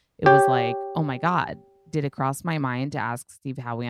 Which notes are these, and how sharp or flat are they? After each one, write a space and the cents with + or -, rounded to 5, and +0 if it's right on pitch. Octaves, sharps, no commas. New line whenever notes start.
G4 +0 C#5 +0